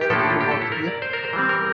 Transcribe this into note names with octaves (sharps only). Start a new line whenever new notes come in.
G4
A2 F3 A#3 D4 A4
G4
F4
G4
A4
E4
A#4
D5
C5
A#4
C5
E3 G3 C4
A#4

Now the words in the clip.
रहा है तुमने बहुत किए।